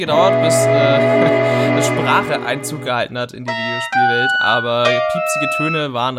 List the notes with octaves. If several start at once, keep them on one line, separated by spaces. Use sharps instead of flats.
B2 D4 G#4 E5
E5 A#5
G5 F#6
D#5 F5 D6
E6